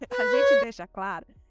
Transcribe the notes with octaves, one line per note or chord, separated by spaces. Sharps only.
B4
C#5